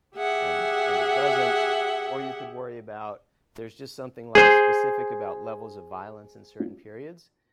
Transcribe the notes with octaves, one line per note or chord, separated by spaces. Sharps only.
G4 G#4 E5 F#5
G#4 C5